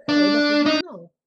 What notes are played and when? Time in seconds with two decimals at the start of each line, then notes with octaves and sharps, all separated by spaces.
0.09 D4
0.66 D#4